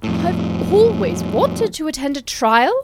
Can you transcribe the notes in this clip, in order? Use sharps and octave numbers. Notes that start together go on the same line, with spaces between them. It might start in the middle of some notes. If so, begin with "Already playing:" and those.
F2 A2